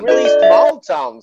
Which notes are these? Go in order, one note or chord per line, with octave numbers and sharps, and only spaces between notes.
D4 F4 A4 D#5
D5
E5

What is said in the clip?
a really small town.